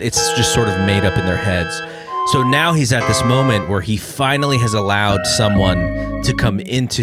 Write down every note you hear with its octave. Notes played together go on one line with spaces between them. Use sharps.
E3 A#4 G#5 E6 G6 G#6
F#4 C6
C3 E4 G#4 A4 C5 D6
C#6
E2 D#5 F5 F#5 E6
G#1 G#2 D#3 C#4 C#6
F#3